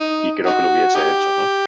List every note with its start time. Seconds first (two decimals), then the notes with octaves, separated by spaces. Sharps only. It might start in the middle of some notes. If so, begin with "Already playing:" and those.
Already playing: D#4
0.46 D#4 F#4
0.95 D#4 G4